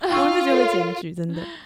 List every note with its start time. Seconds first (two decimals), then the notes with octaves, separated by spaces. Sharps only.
0.11 F4 G5 C#6 E6
0.49 A4 A#4 C#5